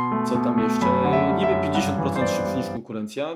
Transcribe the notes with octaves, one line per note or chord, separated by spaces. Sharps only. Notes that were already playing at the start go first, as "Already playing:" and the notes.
Already playing: B2 C6
A3
B2
A3
F#2 B5
D3
E5
G3
E5
F#2
G2 F#5
E3
C5
B3 D5
G2